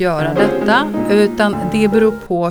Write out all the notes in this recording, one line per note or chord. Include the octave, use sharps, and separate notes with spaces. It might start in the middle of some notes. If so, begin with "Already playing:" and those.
D3
C4 F4 G4 G#4 C5 C#5
G#3
A#2 D#4
D2
A#4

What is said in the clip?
göra detta. Utan det beror på